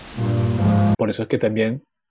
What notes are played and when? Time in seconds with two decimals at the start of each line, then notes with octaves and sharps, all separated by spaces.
0.15 G2 A#2
0.54 G#2 F3 G#3